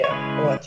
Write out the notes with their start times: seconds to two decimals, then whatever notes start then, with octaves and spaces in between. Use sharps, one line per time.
0.04 C#5
0.11 C#3 G#3 C#4 E4 G#4 B4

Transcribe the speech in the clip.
jag. Och att